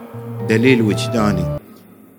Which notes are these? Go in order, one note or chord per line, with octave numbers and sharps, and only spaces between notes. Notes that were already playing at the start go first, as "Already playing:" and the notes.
Already playing: A#3
A#2
G3 A#4
A#4
A#2 A4
G3 E5
D2 D5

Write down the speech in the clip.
دليل وجداني